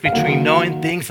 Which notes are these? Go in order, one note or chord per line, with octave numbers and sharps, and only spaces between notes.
F5
D#3 F#3 A#3 F#5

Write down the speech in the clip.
between knowing things